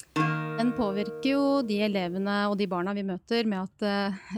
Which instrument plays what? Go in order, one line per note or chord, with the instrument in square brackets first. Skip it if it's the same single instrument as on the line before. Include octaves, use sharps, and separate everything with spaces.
[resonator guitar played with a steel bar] D#3 A#3